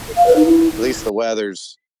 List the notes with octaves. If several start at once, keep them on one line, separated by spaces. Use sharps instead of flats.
F5
B4
D#4
E4